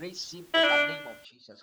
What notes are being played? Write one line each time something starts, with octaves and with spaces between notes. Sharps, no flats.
E4
D4